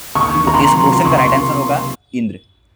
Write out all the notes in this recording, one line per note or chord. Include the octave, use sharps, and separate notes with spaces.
D#2 C#6
D#3
A#5
C3 C6
F#3
C#2 C6
C#6
C3
C6